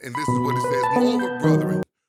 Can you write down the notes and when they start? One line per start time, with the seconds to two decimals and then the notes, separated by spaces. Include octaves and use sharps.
0.15 B5
0.28 B2
0.51 B5
0.64 B4
0.83 A5
0.96 B3
1.19 G6
1.44 D#3
1.56 F#3